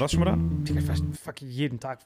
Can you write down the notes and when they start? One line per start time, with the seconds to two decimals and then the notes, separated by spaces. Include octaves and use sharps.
0.13 E2 E3
0.32 E2
0.51 D3
0.69 E2 D3
0.88 E2